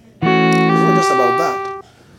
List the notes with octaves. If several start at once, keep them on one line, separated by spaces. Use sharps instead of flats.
E3 A3 C#4 F#4
G4